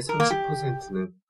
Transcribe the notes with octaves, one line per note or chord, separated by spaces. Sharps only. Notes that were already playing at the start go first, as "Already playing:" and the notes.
A#4
A#3
G4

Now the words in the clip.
30%는